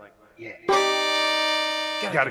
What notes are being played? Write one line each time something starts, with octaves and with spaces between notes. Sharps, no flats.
D#4 G4 D5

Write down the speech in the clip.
yeah Gotta, Gotta